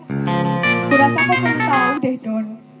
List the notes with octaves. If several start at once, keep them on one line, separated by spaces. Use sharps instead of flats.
C#2
F3
F3
A#2 D5
A#2
D#5
A#2
B2 C#5
C5
B2
A#4
B2
A4
F#3 G#4